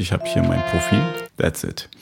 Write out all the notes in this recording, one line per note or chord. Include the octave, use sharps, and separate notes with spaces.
F3 E5
F4
A#4